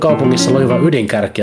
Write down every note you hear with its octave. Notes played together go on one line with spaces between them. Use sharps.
A2
F3
C#4
G2
F3